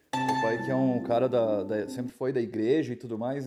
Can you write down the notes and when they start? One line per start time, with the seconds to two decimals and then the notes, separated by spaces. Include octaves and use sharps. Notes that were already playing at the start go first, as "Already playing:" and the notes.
0.13 C3 A5
0.29 A5
0.57 C2
1.00 F4
1.44 D4
1.87 C4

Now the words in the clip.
O pai que é um cara da, da- sempre foi da igreja e tudo mais,